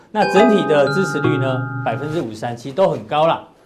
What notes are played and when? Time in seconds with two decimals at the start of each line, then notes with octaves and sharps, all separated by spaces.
0.22 G4 B4 C5 G#5 G6
0.36 G3 C#4 G#4 E5 G#5 D#6
0.87 D3 F6
1.24 B2 C#4 F#4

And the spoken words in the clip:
那整体的支持率呢，百分之五十三，其实都很高了。